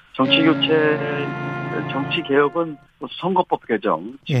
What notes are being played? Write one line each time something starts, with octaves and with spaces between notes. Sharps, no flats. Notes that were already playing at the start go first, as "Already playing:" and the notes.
E2 C#3 C#4
F4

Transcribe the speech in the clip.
정치 교체, 정치 개혁은 뭐 선거법 개정, 예.